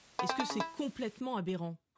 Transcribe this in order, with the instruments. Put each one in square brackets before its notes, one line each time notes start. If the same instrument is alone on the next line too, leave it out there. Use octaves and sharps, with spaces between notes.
[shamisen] B3
C4
D4
C#3
E4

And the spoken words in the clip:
Est-ce que c'est complètement aberrant?